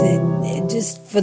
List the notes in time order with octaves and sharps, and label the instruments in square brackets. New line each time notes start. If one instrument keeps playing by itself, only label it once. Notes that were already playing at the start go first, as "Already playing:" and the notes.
Already playing: [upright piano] C3 E3 G3 C#5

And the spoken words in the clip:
and and just for